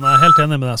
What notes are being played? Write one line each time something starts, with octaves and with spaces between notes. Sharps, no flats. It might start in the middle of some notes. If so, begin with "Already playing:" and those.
E6